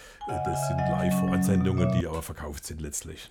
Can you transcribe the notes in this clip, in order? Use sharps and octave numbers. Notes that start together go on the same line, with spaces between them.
G#5
C#3 D#5 F#5
C#3
E5 G#5
C#3
F#3 D#5 F#5
F#3
C#4
F#3
B2
B2
A#2 C#5 E5